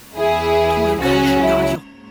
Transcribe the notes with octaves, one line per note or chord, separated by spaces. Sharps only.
E2 E3 E4 G#4
C#2 C#3 F#3 C#4 F#4
E4